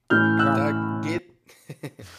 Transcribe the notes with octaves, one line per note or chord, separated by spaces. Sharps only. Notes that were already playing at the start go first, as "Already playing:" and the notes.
A2 E3 A3 C#4 F6 G6
E6 F#6